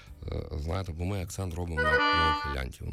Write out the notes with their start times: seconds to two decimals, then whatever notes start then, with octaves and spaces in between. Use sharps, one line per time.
1.77 B4
1.84 D#5
1.91 B4
1.98 D4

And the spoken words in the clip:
знаєте, бо ми акцент робимо на на ухилянтів.